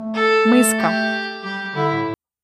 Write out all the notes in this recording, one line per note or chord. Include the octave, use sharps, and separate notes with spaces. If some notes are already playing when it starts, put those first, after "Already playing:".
Already playing: A3
A4
A3
G4
G3 G4
D3 E4
A2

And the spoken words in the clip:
Миска.